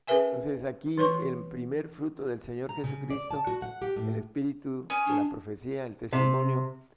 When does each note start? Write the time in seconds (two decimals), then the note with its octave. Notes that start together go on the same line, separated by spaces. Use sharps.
0.07 C#4 G#4 A#4 B4 E5 G#5
0.98 E3 B4 C#5 C6 C#6
2.69 A#5
2.84 C#3
3.10 D5
3.31 A5
3.47 F#4
3.62 F#5
3.82 G4
3.96 A2
4.90 C#4 G#5 D#6
5.06 D4
6.13 C3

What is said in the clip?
Entonces aquí el primer fruto del Señor Jesucristo, el espíritu de la profecía, el testimonio